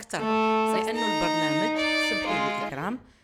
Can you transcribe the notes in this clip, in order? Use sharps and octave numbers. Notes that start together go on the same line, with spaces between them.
A3 A4
D#4 A#5
D5
G#3 F4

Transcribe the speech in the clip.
Exactement. بصح- لأنه البرنامج سمحي لي إكرام